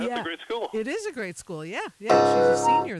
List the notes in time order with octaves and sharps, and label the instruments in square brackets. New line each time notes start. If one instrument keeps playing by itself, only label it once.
[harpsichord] C#2 G#2
[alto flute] B4
A#5